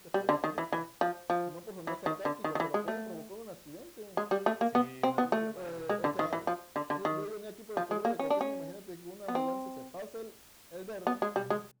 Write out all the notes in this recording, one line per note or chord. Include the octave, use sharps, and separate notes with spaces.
G3
D3
D#3
E3
E3
F3
F3
E3
D#3
D3
D#3
D#3
E3
G#3
A3
G#3
G3
A3
A#3
B3
C4
B3
A3
G#3
D3
D#3
E3
F3
D3
D3
D#3
F3
G#3
A#3
C#4
D4
C#4
B3
C4
B3
G#3
G3
G#3